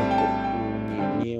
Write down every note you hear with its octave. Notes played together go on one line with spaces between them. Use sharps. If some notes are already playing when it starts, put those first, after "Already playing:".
Already playing: A2 G3 C4 A5
G5
A5
G5
D3 G3 C4 G5